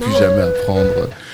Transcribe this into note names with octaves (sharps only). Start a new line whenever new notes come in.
C#5
B4
B4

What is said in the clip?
plus jamais apprendre.